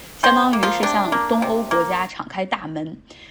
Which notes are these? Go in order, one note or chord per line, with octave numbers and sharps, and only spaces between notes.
C3 C4 C5
A#3
F3 F4
C3 D4
A#3
C3
A#3